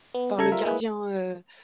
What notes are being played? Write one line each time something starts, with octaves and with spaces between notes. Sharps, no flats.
B3
C#3 A3 A4 A#5 G#6 C#7
G3 F4 A#4 E5
G#3 A#3 E4 G#4 B4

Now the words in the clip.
par le gardien,